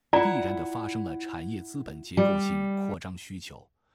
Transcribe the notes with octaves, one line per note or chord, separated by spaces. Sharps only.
E4 F4 D5 F#5 A#5
G3